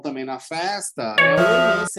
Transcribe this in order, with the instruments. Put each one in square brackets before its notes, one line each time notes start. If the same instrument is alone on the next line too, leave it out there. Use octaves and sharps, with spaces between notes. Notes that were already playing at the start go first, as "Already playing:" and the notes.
[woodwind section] E3 [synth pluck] C#5
[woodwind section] D2 D#6 F6 [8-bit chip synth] F3 [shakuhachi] E5